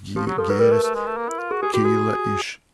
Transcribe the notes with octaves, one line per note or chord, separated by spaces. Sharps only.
F3 G4
F#3 G4
F3 A4
F#3 B4
G3 A#4
A3 B4
A3
G#3
A3
A#3
E4
F4
F#4 G#4
G4 G#4
F#4 G4
F#4 G#4